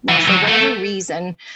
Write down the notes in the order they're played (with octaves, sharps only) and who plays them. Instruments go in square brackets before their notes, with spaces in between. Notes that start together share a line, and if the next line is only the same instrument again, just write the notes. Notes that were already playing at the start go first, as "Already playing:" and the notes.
[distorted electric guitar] E3
F#3
A3